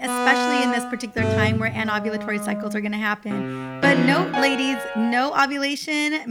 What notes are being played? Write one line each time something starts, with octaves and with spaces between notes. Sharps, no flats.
B3
G2 B2 A3
G#3
C3
E3 F3 C#4 D#4
A#4 C#5 F#5 G#5